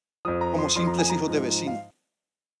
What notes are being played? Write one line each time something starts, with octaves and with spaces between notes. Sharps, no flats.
F2 F3 D#6
A#5
C6
F2 F3 C6
A#5
G#5
A#5
G#2 F3
F5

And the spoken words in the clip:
como simples hijos de vecino,